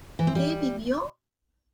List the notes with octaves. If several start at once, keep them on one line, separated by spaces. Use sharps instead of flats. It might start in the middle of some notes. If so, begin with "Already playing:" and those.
E3
C4
G3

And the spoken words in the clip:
qué vivió,